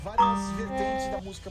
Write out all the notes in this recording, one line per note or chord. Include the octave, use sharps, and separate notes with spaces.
G3 A#5 D6 D#6
C4